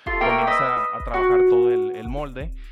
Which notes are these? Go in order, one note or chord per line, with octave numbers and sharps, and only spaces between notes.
F4 A4
A3 A#3 A#4 G5
B4 D#5 E6
F#4